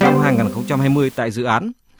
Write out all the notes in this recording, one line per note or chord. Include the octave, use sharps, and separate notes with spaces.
G3 B3 C5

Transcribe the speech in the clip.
năm 2020 tại dự án.